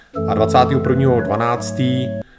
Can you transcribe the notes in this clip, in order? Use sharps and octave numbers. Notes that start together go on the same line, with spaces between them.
F#2 E3 A3 A4
B4
C#5
G#2 F#3 A3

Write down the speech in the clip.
a 21.12.